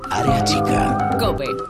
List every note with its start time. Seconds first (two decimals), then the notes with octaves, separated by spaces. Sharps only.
0.15 F#5
0.27 G#2 F5
0.41 F#5
0.48 D#3
0.55 F5
0.68 G#2 F#5
0.79 G5
0.89 G#2 G5
1.00 F#5
1.10 F#2 G5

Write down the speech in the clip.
Área chica. Cope.